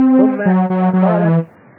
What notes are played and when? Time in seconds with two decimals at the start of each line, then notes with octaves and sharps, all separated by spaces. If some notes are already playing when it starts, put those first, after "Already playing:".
Already playing: C4
0.46 F#3
0.70 F#3
0.93 F#3
1.09 F3
1.25 E3